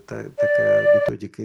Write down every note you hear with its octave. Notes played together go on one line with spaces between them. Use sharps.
D5